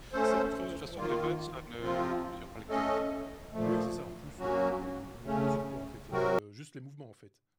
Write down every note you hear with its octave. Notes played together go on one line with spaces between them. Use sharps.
A3 C#4 A4 C5
D#3 A#3 F4
C3 F3 C4 F4
A3 C#4 A4 D#5
A#2 F3 A3
F#3 A#3 C#4 F#4
C#3 A3 C#4
C3 F#3 C4 F#4 A#4